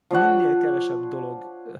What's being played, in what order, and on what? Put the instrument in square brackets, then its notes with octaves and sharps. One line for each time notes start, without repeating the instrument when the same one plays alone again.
[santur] F3 D4 C#5 F#5